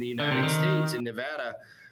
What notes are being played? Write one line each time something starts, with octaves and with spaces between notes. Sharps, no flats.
D3
C3
D#3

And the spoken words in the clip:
the United States in Nevada.